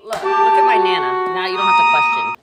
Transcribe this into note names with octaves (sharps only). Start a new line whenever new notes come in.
G4 A5
F#4
A#5 D#6